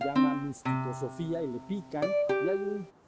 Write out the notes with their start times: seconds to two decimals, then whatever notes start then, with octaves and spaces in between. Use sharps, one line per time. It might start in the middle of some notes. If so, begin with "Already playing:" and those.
0.01 F5
0.16 C4
0.65 C3
2.02 D5
2.29 G4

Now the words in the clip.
llama Misticosofía y le pican, y hay un-